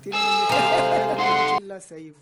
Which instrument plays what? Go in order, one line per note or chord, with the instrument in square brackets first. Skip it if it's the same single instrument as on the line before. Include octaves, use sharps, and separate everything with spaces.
[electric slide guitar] A4 G#5 [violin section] E6
[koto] C3 F5 [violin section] C5
[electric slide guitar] D#4 A4 [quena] F#5 [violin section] C6